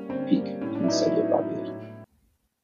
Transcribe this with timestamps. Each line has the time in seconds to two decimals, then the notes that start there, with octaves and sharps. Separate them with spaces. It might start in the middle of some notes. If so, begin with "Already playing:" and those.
Already playing: G3 A#3 C#4
0.09 D3 C4
0.36 G3 A#3
0.61 A2 C#4
0.75 D4
0.84 E4
0.88 F#3 B3 D#4
1.02 E4
1.15 A2
1.41 F#3 B3
1.68 A2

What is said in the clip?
Peak, die installierbar wären.